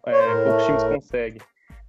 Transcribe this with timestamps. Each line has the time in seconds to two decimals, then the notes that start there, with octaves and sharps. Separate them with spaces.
0.12 C#5
0.19 C5
0.26 A2 A#4
0.45 A3
0.65 A2